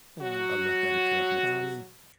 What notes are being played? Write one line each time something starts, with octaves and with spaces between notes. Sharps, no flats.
F#3 F#4